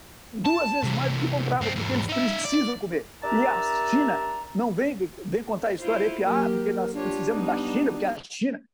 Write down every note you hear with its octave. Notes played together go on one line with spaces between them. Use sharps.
A5
C3 E3
G2 C4
E2 G#2
D#4 E5
D5
D4 G4 A#4 E5 A5 A#5
E4 F4 C5
F#3 A#3 G4 A#4
D4 F4 G4 C#5
G3 B3 D#4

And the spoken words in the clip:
duas vezes mais do que comprava, porque eles precisam comer. E a China não vem, vem contar a história aí que, ah, porque nós precisamos da China, porque a China.